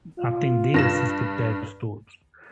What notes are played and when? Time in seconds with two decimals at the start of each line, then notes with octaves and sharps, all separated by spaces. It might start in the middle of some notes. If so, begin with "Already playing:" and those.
0.18 F4
0.74 G2 A#6 E7